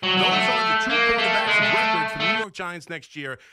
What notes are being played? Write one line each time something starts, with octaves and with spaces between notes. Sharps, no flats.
F#3
F#3
A3
A#3
A3
G#3
A3
A3